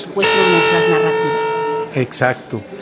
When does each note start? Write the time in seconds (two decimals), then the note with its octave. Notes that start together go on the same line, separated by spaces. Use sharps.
0.24 A4 A#5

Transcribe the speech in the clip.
supuesto, nuestras narrativas. Exacto.